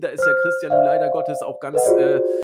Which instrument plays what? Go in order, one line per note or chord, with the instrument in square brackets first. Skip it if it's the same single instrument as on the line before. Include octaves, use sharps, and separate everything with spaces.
[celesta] C5 F6
C5 D5 E5 F5
A4 B4 D#5 F#5
F4 F#4 G#4 C5 D5